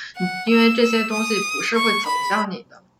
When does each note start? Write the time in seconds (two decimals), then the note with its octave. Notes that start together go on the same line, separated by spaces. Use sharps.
0.17 F#5
0.49 E6
0.80 E6
1.12 D#6
1.75 C#6
2.06 B5